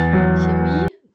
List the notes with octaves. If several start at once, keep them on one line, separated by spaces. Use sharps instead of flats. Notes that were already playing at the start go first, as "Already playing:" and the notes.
Already playing: E2 A6
F#3